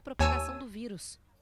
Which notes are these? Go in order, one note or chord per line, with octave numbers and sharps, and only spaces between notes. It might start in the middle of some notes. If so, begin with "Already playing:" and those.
D#2 C#5 G#5 A5 E6 D#7